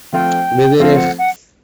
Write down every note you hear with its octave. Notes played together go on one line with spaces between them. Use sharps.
F3 A3 C4 F4 A4 G5
F3 A3 C4 F4 A4 F5
F#5
F#5